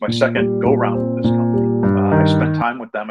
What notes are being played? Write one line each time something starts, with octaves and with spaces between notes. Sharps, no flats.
A#2
G3
A#2
C4
A#2
G3
G2
D#3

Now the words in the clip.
my second go round with this company. Uh, I spent time with them.